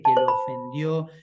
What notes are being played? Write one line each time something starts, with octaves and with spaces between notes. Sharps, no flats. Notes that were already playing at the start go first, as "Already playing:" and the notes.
A5
C5
B5